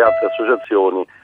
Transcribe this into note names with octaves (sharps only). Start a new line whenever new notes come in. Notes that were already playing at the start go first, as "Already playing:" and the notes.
E5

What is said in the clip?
altre associazioni